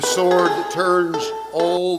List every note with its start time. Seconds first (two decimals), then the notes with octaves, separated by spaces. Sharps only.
0.03 B4
0.31 G#4
0.39 A4
0.45 G#4
1.14 A4
1.60 A4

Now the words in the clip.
sword that turns all